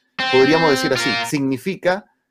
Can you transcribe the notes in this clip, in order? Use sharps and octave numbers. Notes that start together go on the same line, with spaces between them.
C4
F4 A#4